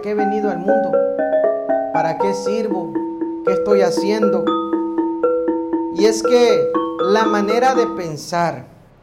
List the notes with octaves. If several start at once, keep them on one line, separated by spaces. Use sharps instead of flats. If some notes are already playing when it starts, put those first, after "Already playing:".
Already playing: G#4
C#4
C#4
C#4 C#5
B4 C#5
C#4 D#5
D#5
G#4 E5
C#4 E5
C#4 G#5
B4 A#5
B4
E4
E4
E4
B4
B4
E4
B4
E4 D#6
E4
E4
B4
E4
E4
E4
B4
B4
E4 C#6
B4 D#6
E6
E4 D#6
B4 E6
E6
E4 D#6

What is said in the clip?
qué he venido al mundo? ¿Para qué sirvo? ¿Qué estoy haciendo? Y es que la manera de pensar,